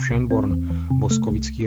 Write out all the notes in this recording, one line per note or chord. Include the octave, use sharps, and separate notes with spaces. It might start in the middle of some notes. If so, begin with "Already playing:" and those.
Already playing: C3
C2
C4
E2
E2
C3
A3
C2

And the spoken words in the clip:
Schönborn, boskovický